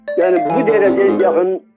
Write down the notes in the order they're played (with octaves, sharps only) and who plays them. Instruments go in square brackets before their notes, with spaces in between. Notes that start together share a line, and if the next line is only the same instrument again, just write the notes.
[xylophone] D5
E5
F5
[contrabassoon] D3
[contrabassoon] E3 [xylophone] G#5
[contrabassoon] D3
[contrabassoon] C3 [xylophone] D5
[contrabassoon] B2
G#2
[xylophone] B4